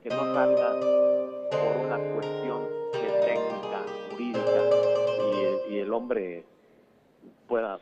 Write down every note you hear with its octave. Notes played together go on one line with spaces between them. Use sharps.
C3 G3 C4 D#5
D5
D#5
D5
D3 G#3 C4
A#4
D#3 G3 A#3
D4
D#4
F4
G4
G#4
G4
G4
A#2 G#3 C4 C5
D5
C5
D5
C5
D5
C5
D5
C5